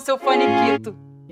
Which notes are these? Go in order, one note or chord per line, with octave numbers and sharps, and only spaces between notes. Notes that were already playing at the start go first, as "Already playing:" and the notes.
C#4 F4 G#4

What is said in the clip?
seu faniquito.